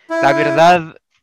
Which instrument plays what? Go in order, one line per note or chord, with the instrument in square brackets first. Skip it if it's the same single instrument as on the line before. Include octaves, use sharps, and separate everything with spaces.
[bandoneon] E4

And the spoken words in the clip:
la verdad,